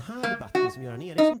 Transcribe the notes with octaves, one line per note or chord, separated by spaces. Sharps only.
A#3
F#4
D#4